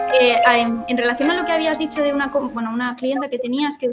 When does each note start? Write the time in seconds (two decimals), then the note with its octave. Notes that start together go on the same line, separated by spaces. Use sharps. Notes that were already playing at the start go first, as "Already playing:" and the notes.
Already playing: C4 F4 G#4
0.10 G#5
0.29 F5
0.47 D6
1.21 A#3 F4 G#4
1.96 D6